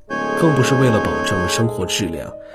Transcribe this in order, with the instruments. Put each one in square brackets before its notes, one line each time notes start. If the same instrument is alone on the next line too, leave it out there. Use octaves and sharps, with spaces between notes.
[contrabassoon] D1 [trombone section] G#3 G#4 A4 [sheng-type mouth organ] C#5 G#5 G6